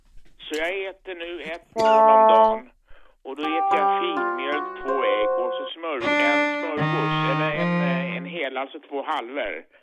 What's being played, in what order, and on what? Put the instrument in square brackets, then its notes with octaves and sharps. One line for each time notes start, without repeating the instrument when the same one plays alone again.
[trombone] A3
[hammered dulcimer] G4
G3
F4
F#4
C5
[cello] D4
D#3
F3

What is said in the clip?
Så jag äter nu ett mål om dagen. Och då äter jag filmjölk, två ägg och så smörg- en smörgås. Eller en, eh, en hel, alltså två halvor